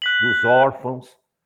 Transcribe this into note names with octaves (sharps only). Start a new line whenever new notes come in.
F#6 B6 F#7